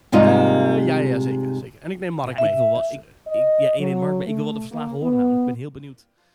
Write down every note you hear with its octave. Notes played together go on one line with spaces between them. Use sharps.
G#2 C3 G3 D#4 F4
E5
D#5
F#3
A3
A#3
B3